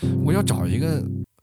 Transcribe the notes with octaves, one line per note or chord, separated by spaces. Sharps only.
G2 C3 F3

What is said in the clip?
我要找一个